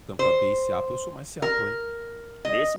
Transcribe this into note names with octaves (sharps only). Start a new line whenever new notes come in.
C5
A#4
D#5